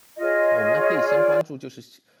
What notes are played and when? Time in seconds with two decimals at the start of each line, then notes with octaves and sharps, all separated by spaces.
0.17 F4 G#4 C#5 D#5
1.08 D5